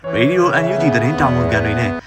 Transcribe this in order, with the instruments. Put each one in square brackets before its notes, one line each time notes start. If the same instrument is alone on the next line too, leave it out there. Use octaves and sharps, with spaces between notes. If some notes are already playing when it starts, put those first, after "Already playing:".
[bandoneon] E3 [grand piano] C#5
[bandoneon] C#3 [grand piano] C#5
[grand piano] E5
[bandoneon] B3
E2
[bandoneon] B3 [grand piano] B4